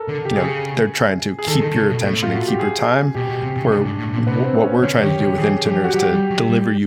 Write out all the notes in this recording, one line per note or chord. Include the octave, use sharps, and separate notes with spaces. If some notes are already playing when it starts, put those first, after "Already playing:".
Already playing: A4 A#4
D3
G4
C#3 G#4
G#4
D#3 A4
D#3
C#3
B2
A2
F4
F#4
G4
G#4
B2 G4
B2
C3
C#3
C#3 D4
G#2
A2
A#2
C3 B3
C4
C#4
D3 C#4
D#3 G4
D3 G4
E3 G#4
F3 G4
F#4
F#3 G4
G3
F#3
G3